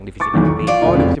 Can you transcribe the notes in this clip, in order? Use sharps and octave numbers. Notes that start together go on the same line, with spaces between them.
C#6 D6 A6
B1 E2 D#3
C#6
F4 D5
D2 A#2
F1 F2 C#3